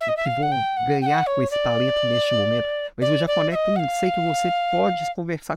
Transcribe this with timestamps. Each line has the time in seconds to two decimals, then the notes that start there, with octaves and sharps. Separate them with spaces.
0.01 E5
0.09 D#5
0.17 E5
0.26 F5
0.43 F#5
0.52 G5
0.77 F#5
1.01 G5
1.06 F#5
1.27 C#5
1.51 D5
3.01 D5
3.27 D5
3.51 E5
3.55 D#5
3.76 F#5
3.79 F5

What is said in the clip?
o que vou ganhar com esse talento neste momento, mas eu já conecto, sei que você pode conversar